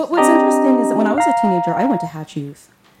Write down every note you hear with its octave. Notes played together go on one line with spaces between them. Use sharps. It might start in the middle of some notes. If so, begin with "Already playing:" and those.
C4 D4 G4 D#5 A#5
F5 A#5